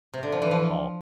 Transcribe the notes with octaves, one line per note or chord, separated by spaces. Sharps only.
C3
D3
F3
E3
F3